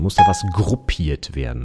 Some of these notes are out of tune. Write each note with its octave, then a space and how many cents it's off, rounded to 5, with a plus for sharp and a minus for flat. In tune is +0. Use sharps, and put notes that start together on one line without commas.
G#5 -10